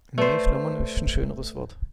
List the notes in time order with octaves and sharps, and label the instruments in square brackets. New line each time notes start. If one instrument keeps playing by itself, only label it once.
[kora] A3 C5 [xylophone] B4 D5 C6